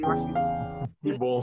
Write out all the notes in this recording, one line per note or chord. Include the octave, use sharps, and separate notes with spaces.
E2 C#3 E3 G5
F5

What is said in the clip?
Eu acho isso que bom.